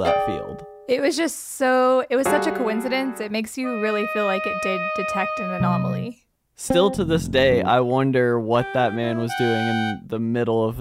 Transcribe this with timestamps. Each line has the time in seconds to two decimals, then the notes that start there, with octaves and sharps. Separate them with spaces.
0.05 G#4 D5 G5
2.25 G3 F#4 G#4 A4 F5
3.65 D#5
5.60 C3 F#3
6.70 C4
6.94 F1
7.51 F#2
8.58 G4
9.02 E4
9.29 F#5 G5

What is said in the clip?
that field. It was just so, it was such a coincidence. It makes you really feel like it did detect an anomaly. Still to this day, I wonder what that man was doing in the middle of